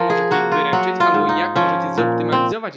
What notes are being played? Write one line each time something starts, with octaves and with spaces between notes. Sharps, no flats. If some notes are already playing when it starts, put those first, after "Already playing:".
Already playing: F3 A#4
G#4
A#3 F#4
F4
F#3 F#4
F4
G#2
D#4
F3 C#4
A#2
C4